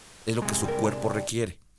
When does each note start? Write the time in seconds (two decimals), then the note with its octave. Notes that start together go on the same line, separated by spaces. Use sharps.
0.42 C3 G#3
0.64 G3 A#4
0.85 D4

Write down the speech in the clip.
es lo que su cuerpo requiere.